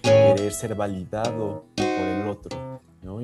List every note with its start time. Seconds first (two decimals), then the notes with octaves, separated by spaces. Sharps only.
0.04 D#2 A2 C#4 G#4 C#5 G#5
0.37 E5
1.25 D#2
1.78 D#4 F#4 C5
2.51 C3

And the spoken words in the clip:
querer ser validado por el otro, ¿no?